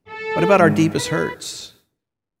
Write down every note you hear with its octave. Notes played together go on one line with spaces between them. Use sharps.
A4
G#2
B4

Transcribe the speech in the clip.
What about our deepest hurts